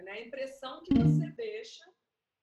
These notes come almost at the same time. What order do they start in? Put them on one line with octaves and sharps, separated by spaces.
C#4 A#3 D#3 D4